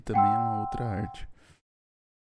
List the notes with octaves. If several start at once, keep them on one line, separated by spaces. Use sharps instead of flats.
F#5 G5 C6 E6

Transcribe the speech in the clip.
também é uma outra arte.